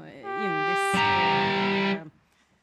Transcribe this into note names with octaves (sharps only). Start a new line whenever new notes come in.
G4
G3 A#5